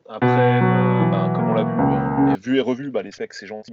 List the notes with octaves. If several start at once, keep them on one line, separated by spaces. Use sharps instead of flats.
B2
F#3
E3
A#3
C#2
C#3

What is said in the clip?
Après, bah, comme on l'a vu, hein, et vu et revu, les specs, c'est gentil,